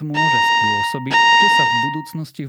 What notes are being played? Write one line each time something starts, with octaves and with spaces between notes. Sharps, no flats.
A#5
A#5